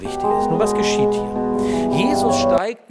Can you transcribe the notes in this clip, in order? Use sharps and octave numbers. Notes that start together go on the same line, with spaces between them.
B2 G4
G#3
A#4
B3
D#5
B2
B2
G#3
B3
B2
G2
E3
G3
G2
G2 C#5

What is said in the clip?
wichtig ist. Nun, was geschieht hier? Jesus steigt